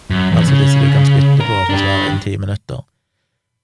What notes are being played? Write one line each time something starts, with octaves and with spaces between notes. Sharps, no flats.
F#2
E2
C#3
A#4
D4 G4